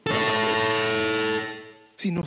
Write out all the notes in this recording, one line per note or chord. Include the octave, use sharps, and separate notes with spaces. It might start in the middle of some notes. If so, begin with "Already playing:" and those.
A4 C#5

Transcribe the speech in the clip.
cada vez, sino